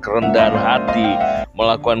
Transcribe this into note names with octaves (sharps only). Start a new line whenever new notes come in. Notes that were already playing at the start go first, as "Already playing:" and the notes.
G#2 F3 A#3 C#4 E5 F#5
D#5 F5
C5 D5
D#5 F5
F5 G5
E5 F#5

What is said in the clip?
kerendahan hati, melakukan